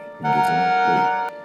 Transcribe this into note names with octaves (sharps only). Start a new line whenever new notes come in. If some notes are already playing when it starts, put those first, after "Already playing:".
A#4 F#5